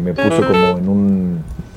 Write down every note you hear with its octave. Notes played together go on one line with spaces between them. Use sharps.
C#4
E3
C4
A4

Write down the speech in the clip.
me puso como en un,